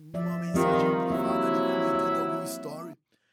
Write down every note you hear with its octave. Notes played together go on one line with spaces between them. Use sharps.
F3 D5 E5
D#3 G3 C4 F4
C3 F#3 A#3 E4 E5
E5